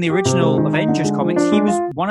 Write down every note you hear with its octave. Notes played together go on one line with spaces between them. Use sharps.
G4
C3
G#3
D#3
D#4
D3
G#3
F3
D4
G#3
F4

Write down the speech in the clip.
the original Avengers comics, he was one